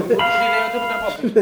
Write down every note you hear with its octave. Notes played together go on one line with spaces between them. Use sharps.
F5 B5